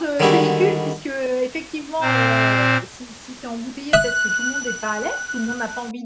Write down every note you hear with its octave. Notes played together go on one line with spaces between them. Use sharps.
D3 D#3 G3 G#3 E4 F#4
A#2 C4 C5
E5 D#6 F#6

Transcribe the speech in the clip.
de véhicules, puisque effectivement, euh, si, c'est embouteillé, peut-être que tout le monde n'est pas à l'aise, tout le monde n'a pas envie